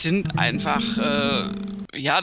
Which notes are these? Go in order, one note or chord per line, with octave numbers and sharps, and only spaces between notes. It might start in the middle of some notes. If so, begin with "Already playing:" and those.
D#3
A2 D3 E3
G3 A3
G#3 A#3
G#3 A#3
A#2 A3
A#3
G3 A3